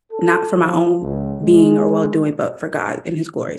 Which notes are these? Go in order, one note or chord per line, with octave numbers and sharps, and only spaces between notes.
A4
F3
C#2
G#3